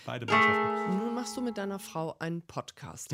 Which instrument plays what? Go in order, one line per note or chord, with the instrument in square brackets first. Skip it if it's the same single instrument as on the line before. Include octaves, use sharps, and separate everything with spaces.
[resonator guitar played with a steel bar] A3 G#4 A#4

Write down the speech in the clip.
Beide Mannschaften. Nun machst du mit deiner Frau einen Podcast.